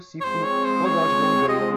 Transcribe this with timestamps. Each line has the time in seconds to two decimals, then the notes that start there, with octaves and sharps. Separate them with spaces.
0.20 C#5
0.24 F3 G#3 C4 C5
0.45 C#5
0.65 C5
0.86 C#5
1.48 D#5